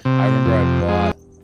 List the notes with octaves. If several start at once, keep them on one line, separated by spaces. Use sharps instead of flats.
C3
F2
G#3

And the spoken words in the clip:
I remember I bought